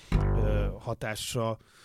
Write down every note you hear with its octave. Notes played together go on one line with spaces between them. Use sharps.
G1 F4